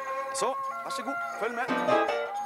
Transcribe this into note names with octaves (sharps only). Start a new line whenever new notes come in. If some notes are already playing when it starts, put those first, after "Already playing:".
F3 G3 B3 C4 D4 D#4
E4 G#4 A4 C5 D5 D#5
A#4 D5 F#5 A5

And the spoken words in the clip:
Så vær så god, følg med.